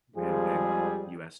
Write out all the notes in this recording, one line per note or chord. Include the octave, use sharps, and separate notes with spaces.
F2 F3 G3 G#3 G#4